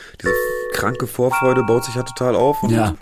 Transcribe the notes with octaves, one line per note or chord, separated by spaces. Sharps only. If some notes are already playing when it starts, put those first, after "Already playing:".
F#4 A4 B4 C#6 A6 A#6
G5 A#5 C#6 F6 D7 E7
A5
D#4